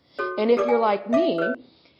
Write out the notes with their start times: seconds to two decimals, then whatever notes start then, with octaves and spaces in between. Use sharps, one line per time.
0.19 F#4 A4 C#5
0.57 G4 A4 A#4 D5 D6
0.68 G#5
1.13 E5 D6
1.38 B4 C#5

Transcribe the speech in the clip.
And if you're like me,